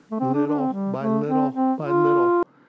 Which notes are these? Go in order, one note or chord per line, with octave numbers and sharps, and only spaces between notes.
A3
C4
D4
D4
C4
G3
A3
C4
C4
F4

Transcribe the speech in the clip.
little by little by little,